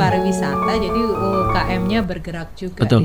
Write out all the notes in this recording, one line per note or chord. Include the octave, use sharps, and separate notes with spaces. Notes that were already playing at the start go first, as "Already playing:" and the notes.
Already playing: A3
F#3 G#5
A3
D6
A3 C#6
A3 D6
A2 D#6
D6
A2
C#6
A#3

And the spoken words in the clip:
pariwisata. Jadi UKM-nya bergerak juga betul.